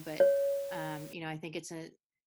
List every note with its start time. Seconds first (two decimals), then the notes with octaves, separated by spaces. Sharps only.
0.20 C#5